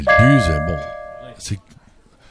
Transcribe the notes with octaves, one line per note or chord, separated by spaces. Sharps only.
D5 D#5 F5 D6 G#6 C7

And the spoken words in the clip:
le bus, et bon, c'est